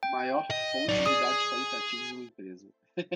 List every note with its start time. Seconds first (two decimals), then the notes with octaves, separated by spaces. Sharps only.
0.03 G5
0.50 D#5
0.89 F#3 D#4 D5
1.06 G#4 D#6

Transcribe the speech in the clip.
Maior fonte de dados qualitativos de uma empresa.